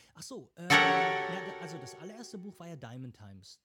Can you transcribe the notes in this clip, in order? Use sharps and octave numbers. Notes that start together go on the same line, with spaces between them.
F#4 G4 A4 A#4 C#5 F#5